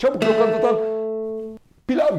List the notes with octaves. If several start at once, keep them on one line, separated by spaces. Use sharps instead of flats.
A3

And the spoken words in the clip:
Çabuk lokantadan pilav